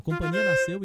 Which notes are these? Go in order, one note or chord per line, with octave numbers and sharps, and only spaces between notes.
F4
F4
C5